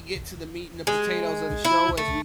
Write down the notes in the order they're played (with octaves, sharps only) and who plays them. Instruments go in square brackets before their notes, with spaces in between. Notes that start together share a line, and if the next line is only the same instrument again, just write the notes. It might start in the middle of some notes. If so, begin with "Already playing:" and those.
[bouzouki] G#3
E4
A3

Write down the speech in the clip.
get to the meat and the potatoes of the show as we